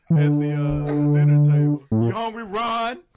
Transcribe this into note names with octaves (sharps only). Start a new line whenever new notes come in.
E3
D3
A2
A#2